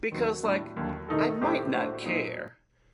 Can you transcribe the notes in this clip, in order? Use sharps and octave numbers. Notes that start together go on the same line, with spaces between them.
D#2 D#3 F#3 C4 F#4
A2 G3 D4
D#2 D3 F#3
C3 D#3 A3 D#4 A4
A2 A3 D4 G4 C5
A2 A3 D4 F#4 C5
A#2 F#3 C4 D#4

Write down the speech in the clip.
Because, like, I might not care